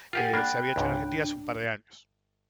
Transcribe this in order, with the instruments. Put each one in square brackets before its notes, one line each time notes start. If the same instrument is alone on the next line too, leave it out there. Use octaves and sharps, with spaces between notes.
[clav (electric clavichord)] F4 G4 G#4 [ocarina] A#4 [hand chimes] F#5 A6 [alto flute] G5
[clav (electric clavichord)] A#3 D4 [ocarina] G#4 [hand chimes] B5 F#6
[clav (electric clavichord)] C#2 G#2 [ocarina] D4